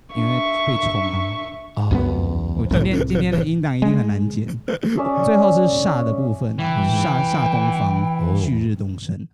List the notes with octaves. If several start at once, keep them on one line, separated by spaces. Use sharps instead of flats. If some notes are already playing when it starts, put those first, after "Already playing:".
D4 E5 C#6
C#2 F#2 B3
C2 A2
G#3
C#4 G#4 D5 E5
E3 G5